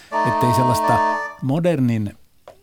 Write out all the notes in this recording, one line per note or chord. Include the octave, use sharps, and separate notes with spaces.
A3 D#4 D5
D5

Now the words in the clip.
Että ei sellaista modernin